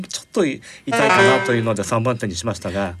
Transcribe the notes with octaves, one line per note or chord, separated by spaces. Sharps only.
A#3
A3
F#3
G3